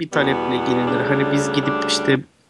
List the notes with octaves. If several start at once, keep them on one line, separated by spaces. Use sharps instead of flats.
E2 B2 G3 B3
D2 C#3 G3 D4
D2 C#3 G3 D4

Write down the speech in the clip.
bir taleple gelinir. Hani biz gidip işte